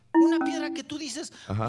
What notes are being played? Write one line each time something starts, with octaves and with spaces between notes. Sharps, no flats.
E4
C#4